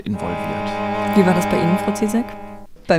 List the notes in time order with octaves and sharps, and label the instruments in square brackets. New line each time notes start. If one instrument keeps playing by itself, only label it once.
[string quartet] G#2 G3 G#3